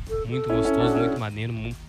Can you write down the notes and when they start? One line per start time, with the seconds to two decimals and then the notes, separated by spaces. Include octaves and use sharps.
0.09 A4
0.30 A4
0.49 C#4 E4
0.65 C#4 E4
0.80 D4 F#4
0.95 C#4 E4